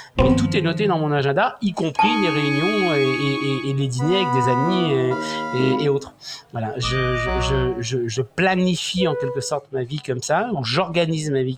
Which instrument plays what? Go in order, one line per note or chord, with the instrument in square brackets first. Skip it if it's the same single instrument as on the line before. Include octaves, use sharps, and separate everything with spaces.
[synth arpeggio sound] G2 B3 C4 [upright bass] D#3 [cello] F3
[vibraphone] D#4 D#6 [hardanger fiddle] G#5 C#6 [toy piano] A5
[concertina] B3 B5
[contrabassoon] E3
[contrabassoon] D#2 [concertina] F5 B5
[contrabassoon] G#1
[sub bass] G#1 [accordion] D#5 D6 F#6
[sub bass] B1 [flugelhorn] F#3
[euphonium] B4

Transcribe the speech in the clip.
mais tout est noté dans mon agenda, y compris les réunions et, les dîners avec des amis et, autres. Voilà, je, je, planifie en quelque sorte ma vie comme ça, ou j'organise ma vie